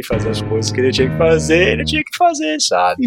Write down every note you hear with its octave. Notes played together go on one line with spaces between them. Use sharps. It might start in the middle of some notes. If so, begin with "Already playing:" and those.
G#2 B2 D3
D#2